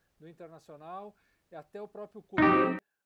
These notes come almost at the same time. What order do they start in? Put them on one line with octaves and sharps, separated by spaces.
D#4 G4 F#3 C4